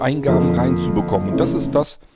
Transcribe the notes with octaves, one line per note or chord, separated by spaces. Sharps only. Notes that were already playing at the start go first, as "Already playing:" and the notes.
Already playing: C#3
F2 D3 F3 A#3
E2 C3 E3 A3 C#4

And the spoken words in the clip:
Eingaben reinzubekommen. Und das ist das,